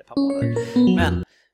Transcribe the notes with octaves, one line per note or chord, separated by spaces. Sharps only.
C#4
C#5
A#2
A#4
B3
F#3
F2